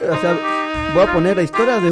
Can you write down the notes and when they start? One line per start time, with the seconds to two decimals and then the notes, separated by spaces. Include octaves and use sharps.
0.12 D#4 C5
0.27 A#4
0.44 G4
1.07 F4
1.54 F4 G4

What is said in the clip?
o sea... Voy a poner la historia de